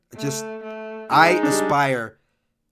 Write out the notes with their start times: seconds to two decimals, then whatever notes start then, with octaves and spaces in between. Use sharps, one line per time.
0.16 A3
0.63 A3
1.11 G#3 D#4
1.27 D#4
1.43 D4
1.51 G3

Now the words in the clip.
just I aspire